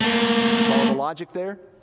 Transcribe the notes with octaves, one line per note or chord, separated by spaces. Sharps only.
A3 A#3